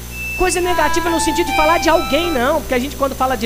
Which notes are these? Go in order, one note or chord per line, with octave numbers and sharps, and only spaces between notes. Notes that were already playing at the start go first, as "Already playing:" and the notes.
E7
E4
A5
G5 D#7
G5 E6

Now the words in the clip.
coisa negativa no sentido de falar de alguém, não, porque a gente, quando fala de